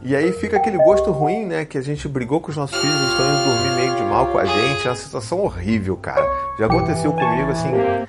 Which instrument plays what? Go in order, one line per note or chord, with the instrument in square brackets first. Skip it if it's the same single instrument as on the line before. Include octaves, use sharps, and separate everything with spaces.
[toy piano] A#4
G5
D#5
G4
F#5
[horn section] F4 G4 C#5 [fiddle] F6
[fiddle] G#4
[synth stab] C#5 C#6
[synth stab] B1 G4 C#7 [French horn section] E3
[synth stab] G#5 A5 C#6
[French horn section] C3 A#3 G4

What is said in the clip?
E aí fica aquele gosto ruim, né? Que a gente brigou com os nossos filhos, eles estão indo dormir meio de mal com a gente, é uma situação horrível, cara. Já aconteceu comigo assim,